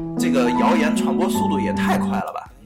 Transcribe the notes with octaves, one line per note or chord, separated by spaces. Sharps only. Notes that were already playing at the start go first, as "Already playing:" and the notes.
Already playing: E3
B3
A5
A3 B5
F#3
G2 A5
G2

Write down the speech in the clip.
这个谣言传播速度也太快了吧。